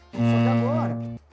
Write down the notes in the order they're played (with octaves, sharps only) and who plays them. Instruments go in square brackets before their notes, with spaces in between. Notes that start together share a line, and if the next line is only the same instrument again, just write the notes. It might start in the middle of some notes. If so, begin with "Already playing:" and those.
[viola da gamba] A#2